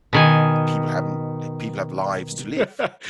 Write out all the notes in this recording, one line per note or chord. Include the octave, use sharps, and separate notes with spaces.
B2 D#3 G#5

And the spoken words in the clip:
people haven't people have lives to live.